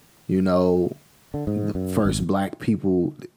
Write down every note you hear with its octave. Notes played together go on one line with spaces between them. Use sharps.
D3
G#2
F#2
G#1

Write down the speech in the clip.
You know, the first black people,